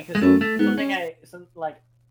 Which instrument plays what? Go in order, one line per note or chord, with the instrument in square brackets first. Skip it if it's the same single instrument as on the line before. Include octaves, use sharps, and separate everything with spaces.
[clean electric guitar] G#3
[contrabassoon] F#2 [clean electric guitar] A3
[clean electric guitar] A3
[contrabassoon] G#2 [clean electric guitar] B3
[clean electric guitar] C#4